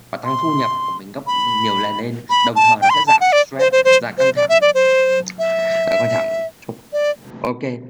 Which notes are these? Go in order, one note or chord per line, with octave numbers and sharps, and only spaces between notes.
C6
B5
B5
A5
G5
C6
B5
A5
F#5
D5
C5
C5
C5
C5
D5
E5
D5
C5
E5
D5